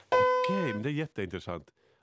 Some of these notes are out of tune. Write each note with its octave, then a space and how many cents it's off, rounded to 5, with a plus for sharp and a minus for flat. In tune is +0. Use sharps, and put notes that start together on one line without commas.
B4 +35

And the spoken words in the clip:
Okej, men det är jätteintressant.